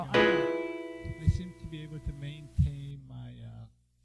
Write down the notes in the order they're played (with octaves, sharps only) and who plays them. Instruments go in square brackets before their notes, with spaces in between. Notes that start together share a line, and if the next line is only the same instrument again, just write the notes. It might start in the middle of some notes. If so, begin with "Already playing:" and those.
[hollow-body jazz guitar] E4 F4 G#4 B4 D#5